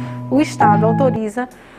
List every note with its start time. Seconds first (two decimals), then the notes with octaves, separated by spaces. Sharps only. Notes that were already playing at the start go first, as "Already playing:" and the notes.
Already playing: B2 B5
0.60 A2 E3 G#5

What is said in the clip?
o Estado autoriza